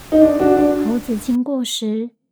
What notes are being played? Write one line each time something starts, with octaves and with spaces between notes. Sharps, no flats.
D#4
D4
D4 F#4
D4